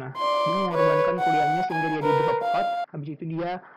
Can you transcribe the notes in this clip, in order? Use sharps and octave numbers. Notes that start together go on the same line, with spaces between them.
D5 C6
B4 C#5
F#5
G#5
A#4 B4
F5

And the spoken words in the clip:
Nah dia mengorbankan kuliahnya sehingga dia di drop out habis itu dia